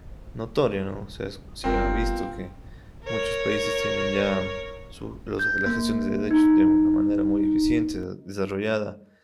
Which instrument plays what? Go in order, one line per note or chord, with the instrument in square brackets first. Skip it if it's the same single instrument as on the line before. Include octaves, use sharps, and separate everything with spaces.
[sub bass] F#1 [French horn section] G3 B3 F4 [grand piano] C4 A#4
[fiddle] A#4 C#5
[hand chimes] G6
A#3
D#4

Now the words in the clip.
notoria, ¿no? se ha visto que muchos países tienen ya la gestión de derechos de una manera muy eficiente, desarrollada,